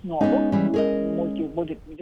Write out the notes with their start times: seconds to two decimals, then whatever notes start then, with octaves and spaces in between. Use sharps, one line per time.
0.21 G#3 B3 C#4 D#4
0.52 E3 G3
0.74 G#4 A#4 D#5